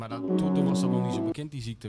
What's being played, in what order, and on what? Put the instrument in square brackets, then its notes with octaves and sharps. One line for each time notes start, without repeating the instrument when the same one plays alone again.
[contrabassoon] F#2
F#2
[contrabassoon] G#2 [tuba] F#3
[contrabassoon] F#2
E2
F#2
B2
E3